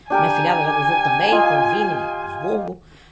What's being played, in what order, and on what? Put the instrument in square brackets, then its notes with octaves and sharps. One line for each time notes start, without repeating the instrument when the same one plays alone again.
[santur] D4 G4 A#4 [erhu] G#5
[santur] F4 D#5 F5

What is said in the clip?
minha filhada já gozou também, com o Vini Esburgo.